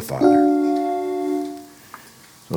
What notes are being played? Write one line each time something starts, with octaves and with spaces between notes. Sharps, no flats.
D4 F#4 F5